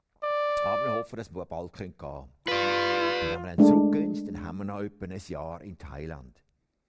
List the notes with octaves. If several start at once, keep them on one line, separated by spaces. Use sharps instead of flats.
D5
F4 B4 D5
G#3 A3 D4